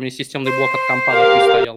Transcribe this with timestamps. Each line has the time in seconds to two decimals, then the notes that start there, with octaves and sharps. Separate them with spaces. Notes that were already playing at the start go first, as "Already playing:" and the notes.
0.45 C5
1.11 G4 A#4 F5